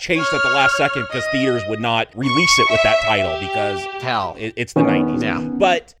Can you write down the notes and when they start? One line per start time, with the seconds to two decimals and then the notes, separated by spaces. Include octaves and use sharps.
0.16 C#5 F6
1.10 D#5
2.24 C#6
2.68 E5
3.17 G4
4.76 D#3 B3 C#4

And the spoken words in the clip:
changed at the last second because theaters would not release it with that title because Hell. it, it's the 90s. Yeah. But